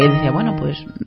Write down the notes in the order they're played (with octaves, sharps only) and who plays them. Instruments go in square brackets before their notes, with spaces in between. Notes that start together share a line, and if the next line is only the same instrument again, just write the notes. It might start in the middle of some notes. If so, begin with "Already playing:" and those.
[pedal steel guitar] D#3 D#5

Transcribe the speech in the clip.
Y él decía, bueno, pues